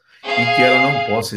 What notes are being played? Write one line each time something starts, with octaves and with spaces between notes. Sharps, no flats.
G#4 F5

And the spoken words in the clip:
E que ela não possa